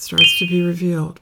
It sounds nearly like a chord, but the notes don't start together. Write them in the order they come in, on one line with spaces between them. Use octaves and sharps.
G7 D#7 F7